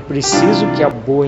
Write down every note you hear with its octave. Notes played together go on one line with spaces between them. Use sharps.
G4
C3 E3 G3 D4 F4